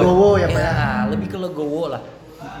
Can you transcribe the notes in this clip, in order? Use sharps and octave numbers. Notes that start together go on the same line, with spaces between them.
G1
F2
A#1
B1
G#3
G2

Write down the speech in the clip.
legowo ya Pak ya. ya, lebih ke legowo lah.